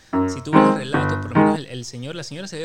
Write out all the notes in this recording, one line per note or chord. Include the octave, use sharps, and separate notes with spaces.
F#2
D#3 G#3 C4
G1
D#3 G#3